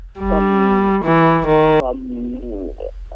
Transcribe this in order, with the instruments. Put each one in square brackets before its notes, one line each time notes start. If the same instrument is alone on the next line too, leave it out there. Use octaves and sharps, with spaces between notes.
[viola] G3
E3
D#3